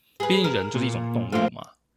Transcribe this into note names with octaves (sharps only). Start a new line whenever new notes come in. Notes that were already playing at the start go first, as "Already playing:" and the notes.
G#4 B4
A#4
A#2
F3 A3 A#3 F4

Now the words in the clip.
毕竟人就是一种动物嘛。